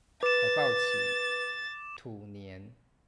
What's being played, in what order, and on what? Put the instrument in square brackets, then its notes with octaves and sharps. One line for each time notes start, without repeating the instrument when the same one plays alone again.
[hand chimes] B4 [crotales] D6 E7 [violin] A6